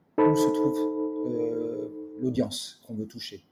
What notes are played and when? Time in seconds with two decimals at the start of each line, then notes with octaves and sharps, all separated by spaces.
0.18 D#4 A4 C5 B5